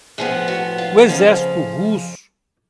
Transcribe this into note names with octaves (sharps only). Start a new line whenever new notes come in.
A2 F3 B3 G#4
F#4
F4
F2 C#3 F3 C#4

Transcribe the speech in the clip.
o exército russo